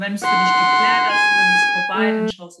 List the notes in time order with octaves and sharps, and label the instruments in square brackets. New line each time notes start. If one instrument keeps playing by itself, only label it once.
[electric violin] F#5 C6
G#5
A3